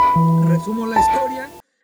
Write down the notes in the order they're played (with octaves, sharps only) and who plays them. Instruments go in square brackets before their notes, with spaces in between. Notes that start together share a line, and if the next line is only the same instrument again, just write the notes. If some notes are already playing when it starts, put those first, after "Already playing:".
Already playing: [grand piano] B5
[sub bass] E3
[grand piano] A5